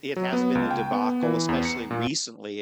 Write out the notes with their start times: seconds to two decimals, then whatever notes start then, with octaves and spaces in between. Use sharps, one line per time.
0.16 F#3
0.33 B3
0.55 C#2
0.71 G5
0.92 B3
1.23 E3
1.49 E2
1.65 C#7
1.91 A#2